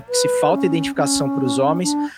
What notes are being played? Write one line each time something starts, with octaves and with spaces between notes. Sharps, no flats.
B4
C#4
C#4
D4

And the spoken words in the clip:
Porque se falta identificação para os homens,